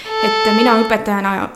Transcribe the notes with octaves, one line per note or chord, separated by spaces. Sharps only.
A4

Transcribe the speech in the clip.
et mina õpetajana